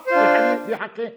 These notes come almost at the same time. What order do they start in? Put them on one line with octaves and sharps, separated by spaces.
C5 F4 D4